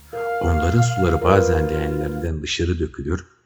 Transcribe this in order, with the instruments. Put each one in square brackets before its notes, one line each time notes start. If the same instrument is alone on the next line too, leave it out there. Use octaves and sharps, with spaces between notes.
[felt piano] A#4 [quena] F5
[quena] F4 [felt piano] A#4 B4